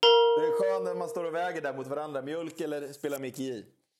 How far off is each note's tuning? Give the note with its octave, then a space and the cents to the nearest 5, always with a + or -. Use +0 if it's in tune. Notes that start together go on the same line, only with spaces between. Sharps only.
A#4 +0 F5 +0 A#5 +35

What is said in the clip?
det är skönt när man står och väger där mot varandra. Mjölk eller spela Mickey J.